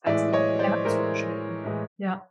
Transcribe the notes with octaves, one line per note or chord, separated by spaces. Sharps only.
A2 E3 G#3 D5 E5
C#5 D#5
C5 D5
A2 E3 G#3 A#4 C5
A2 E3 G#3